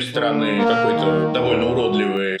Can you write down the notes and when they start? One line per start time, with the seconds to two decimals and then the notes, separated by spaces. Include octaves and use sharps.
0.14 D3
0.58 A#3
0.95 D#3
1.37 E2
1.78 F#4